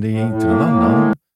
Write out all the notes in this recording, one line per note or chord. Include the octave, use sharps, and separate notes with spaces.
A2
A2
A#3
A2
G#3